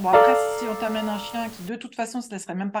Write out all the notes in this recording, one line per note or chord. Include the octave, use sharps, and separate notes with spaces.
A4 D5 F5 A#5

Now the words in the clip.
Bon, après, si on t'amène un chien qui, de toute façon, se laisserait même pas